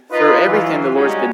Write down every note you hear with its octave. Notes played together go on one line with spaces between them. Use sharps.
D#4 F4 B4
E3 F#3 F4
G3 G#3 C#4 D#4 F#4 G4